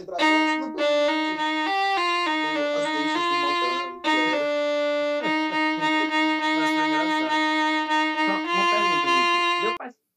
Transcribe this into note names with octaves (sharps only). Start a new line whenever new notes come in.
D#4
D4
D#4
D#4
G4
F4
D#4
D4
D#4
F4
D#4
D4
D#4
D#4
D#4
D#4
D#4
D#4
D#4
D#4
F4
F4